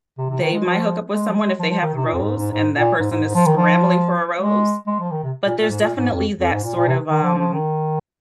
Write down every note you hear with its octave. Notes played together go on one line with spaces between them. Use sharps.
C3
C3
D#3
G#3
F3
G#3
F3
G#3
F3
F3
D#3
C3
A#2
F2
G#2
G#2
G#2
A#2
G#2
G#2
G#2
F3
D#3
F3
G#3
G#3
F3
D#3
C3
A#2
A#2
G#2
A#2
G#2
F2
F2
G#2
A#2
A#2
C3
D#3
F3
F3
D#3